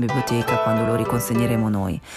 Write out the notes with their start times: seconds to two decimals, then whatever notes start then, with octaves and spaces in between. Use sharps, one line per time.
0.09 G4 B4
0.19 A3
0.29 A4 D5
0.41 G5
0.47 A3 B4 E5
0.76 A3
1.05 G3
1.35 G3